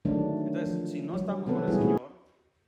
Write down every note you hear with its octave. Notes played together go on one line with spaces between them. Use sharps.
D3 D#3 F#3 G#3 A3 D4
F3
F#3 G3
C3 E3 B3 C4 A4 B4
G3 G#3 B3 E4 F#4 G#4
A#2 D#3 A3 C4 D#4 G#4